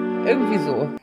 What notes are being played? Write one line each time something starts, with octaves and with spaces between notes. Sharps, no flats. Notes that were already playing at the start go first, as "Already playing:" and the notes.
Already playing: F#3 A#3 D4
G#4